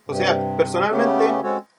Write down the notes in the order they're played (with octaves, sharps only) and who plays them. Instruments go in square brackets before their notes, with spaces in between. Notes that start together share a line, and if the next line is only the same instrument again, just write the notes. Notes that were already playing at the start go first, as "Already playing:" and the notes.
[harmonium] G2 C3
C#3 A3 B3 C#4 G4
G#3 C4 C#4 F#4 A4 C#5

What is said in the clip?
O sea, personalmente,